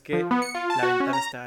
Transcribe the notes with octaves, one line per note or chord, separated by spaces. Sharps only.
F3
B3
C#7
F4
A5
F#4
C#4
A#5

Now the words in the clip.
que la ventana estaba